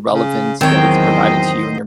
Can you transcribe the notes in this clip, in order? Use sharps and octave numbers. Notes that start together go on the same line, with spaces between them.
C#3
E2 D#3 F#3 C4 C5 C#5 D#5 G5